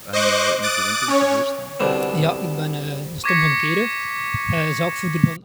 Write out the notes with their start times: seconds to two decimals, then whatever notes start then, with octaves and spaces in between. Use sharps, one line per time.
0.13 C5 D#5 C#6 D6 F#6
0.62 D6 D#6 F#6 A6 D7
1.08 C#4 C#5
1.80 C2 B2 D3
3.24 C#6 D6 G#6 A#6 B6 C#7